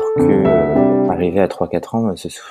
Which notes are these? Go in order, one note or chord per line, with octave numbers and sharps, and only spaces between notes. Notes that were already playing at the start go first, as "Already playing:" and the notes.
Already playing: A4
F2 D3
D2 E5
C3 G3 D4